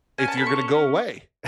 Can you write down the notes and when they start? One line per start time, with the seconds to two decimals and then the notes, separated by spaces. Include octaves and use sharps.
0.18 C#4 G#5
0.28 A5
0.37 A4 B5
0.47 C#6
0.56 C#4
0.74 C#4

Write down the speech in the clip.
if you're going to go away.